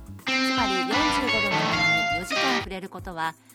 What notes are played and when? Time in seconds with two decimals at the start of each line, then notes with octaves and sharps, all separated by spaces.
0.28 C4
0.93 D4 B4
1.29 C#5
1.53 D#3 A3
1.74 F5
2.33 G4 D#5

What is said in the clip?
つまり45度のものに4時間触れることは